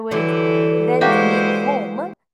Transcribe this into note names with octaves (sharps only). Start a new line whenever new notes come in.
D3 E3 F#3 G3 B4
G#3 A#3 E4 F#4 G4 C5